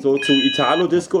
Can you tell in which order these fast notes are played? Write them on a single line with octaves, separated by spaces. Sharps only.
D#7 G7 G#6 F#7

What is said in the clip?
so zu Italo-Disco.